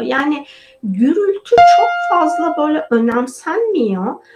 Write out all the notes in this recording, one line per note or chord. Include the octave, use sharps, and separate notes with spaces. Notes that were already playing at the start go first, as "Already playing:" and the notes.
F5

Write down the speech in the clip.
Yani gürültü çok fazla böyle önemsenmiyor